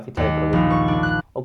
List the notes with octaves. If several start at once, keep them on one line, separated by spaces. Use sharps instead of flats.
D#2
A#1
C#6
D4
F#6